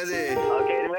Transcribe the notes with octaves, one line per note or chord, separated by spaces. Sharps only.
F4
G4
A#4
G#4
G4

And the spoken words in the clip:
kasih. Okey, terima